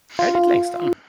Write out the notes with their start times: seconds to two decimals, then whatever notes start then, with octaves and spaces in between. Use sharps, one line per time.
0.19 F4
0.35 F4